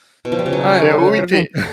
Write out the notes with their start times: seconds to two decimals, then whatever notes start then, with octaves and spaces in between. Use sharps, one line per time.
0.25 B2
0.32 F3
0.39 G3
0.46 C#3
0.53 F#3